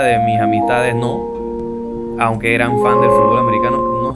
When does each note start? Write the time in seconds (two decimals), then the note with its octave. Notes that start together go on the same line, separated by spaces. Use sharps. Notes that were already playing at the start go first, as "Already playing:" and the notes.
Already playing: F5
0.10 G#3
0.36 C4 E4
0.57 G#5
0.62 G3 A#4 A#5
0.87 A#3 F4
1.14 G3
1.39 A#3 F4
1.65 A#3
1.91 F4
2.17 G#3
2.43 C4 F4
2.68 G#3 G#4 G#5
2.81 C5 C6
2.94 C#4 F4 C#5 C#6
3.07 C5 C6
3.20 A#3
3.46 F4